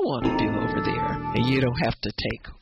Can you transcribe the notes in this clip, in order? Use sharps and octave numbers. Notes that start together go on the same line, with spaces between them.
E1 A#3 C4 D4 D#4 A4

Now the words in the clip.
want to do over there and you don't have to take